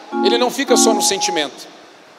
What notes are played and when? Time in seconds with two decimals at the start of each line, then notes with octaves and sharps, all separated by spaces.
0.12 A#3 C#4 F4 G#5
0.68 A#3 C#4 F4 G5
0.86 G#5
1.15 G#5